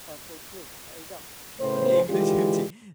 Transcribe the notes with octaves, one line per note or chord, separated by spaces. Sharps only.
A2 C#3 B4 C5
D3 E3 G#3 F4 G4